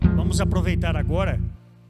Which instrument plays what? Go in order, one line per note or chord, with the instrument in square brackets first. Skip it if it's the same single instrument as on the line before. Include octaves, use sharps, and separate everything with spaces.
[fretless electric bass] A1 E2 F3 G#3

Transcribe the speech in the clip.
vamos aproveitar agora,